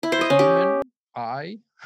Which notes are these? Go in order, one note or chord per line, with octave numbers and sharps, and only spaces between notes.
E4
C5
D#5
C#4
G4